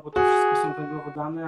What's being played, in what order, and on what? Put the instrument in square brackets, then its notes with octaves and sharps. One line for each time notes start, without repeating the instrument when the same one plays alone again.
[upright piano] F#4 [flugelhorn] G#4